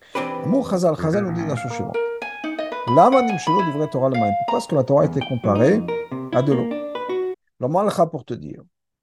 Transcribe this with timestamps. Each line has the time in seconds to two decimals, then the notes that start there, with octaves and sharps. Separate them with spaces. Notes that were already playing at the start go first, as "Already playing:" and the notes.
0.15 E3 C4 D4 G4 B4
0.98 F2
1.13 A#2
1.28 A#1
1.39 A1
1.57 F5
1.70 A#3
1.94 A#4
2.22 G#5
2.44 D#4
2.58 D#5
2.72 B4
2.87 B5
3.12 F#5
3.29 G#5
3.47 B5
3.59 E4
4.14 F5
4.48 A#5
5.04 E2
5.21 G5
5.44 F#3
5.55 D#4
5.69 F2
5.88 A#4
6.11 C3
6.33 E4
6.52 A#3
6.71 D4
6.95 B4
7.09 F#4